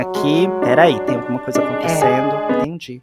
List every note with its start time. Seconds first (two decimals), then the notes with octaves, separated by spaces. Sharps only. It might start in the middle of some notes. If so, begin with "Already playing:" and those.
Already playing: F#3
0.15 G#3
0.62 D4
1.08 D4
1.55 G#3 D4
2.02 G#4
2.49 B3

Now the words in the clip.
aqui, peraí, tem alguma coisa acontecendo. Entendi.